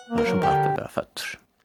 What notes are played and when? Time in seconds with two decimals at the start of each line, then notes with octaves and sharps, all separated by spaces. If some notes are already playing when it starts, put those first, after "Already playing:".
Already playing: F#5
0.09 A#3
0.18 A#4
0.26 F#3
0.43 D3 G4